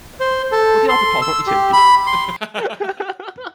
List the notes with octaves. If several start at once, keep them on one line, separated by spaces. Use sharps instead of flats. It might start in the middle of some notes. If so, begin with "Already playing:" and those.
C5
A4
C6
E6
G4
B5
C6